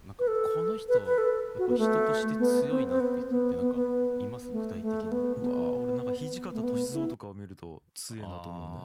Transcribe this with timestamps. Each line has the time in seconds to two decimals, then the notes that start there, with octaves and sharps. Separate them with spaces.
0.19 B4
0.28 A4
0.89 B4
1.06 B4
1.18 A4
1.58 F#4
1.69 B3
1.79 A3
2.39 B3
2.70 C4
2.88 C4
3.00 B3
3.30 B3
3.61 B3
3.75 B3
4.52 A3
4.82 A3
5.05 A3
5.12 B3
5.42 B3
6.53 A3
6.64 B3
6.93 E4